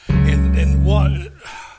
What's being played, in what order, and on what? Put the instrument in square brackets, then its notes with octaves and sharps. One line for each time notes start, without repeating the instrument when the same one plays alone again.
[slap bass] C#2 C#3 F#3